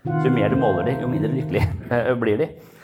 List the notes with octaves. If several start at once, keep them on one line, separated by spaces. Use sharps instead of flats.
C3 D#3 F4 F#5
A3 A#3 C5
D#3